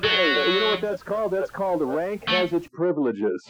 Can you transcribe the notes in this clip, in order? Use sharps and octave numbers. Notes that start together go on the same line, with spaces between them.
F#3
A3